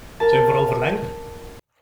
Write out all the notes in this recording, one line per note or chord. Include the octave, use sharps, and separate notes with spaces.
A#4 A5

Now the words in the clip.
zijn vooral verlengd.